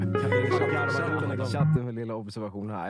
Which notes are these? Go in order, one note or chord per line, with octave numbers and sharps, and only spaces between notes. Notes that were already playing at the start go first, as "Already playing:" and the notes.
Already playing: G#2 F#3 C#4 F4
G#4
B4
G#4
F#4
G#4
A#4
D#3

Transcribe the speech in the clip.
Är det Fan, chatten, du chatten? Chatten med lilla observation här.